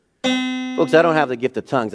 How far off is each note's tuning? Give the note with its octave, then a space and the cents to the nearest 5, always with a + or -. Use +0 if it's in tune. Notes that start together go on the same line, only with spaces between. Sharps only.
C4 -40